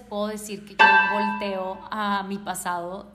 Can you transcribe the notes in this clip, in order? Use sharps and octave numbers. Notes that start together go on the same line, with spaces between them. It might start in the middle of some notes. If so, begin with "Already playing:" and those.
A5 B5 G6